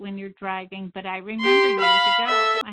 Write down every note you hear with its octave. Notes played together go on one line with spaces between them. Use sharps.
G4 C6
F5 B5
A4 E5